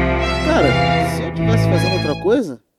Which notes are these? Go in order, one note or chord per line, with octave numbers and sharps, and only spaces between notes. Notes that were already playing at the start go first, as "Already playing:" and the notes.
Already playing: C2 C3 F3
E5
E2 C3 E3 F5
A1 A2 E3
G#5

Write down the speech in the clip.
Cara, se eu tivesse fazendo outra coisa,